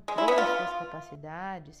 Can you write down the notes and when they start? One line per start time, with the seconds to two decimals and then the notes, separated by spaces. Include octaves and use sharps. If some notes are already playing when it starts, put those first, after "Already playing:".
0.08 G#3
0.18 E4
0.28 B3
0.38 F4